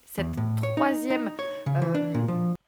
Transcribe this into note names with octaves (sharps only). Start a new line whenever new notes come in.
E2
A2
C#5
D#4
D#4
C#5
C#3
E3
D4
A#2
F3